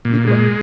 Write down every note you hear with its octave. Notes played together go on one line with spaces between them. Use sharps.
A#2
G#3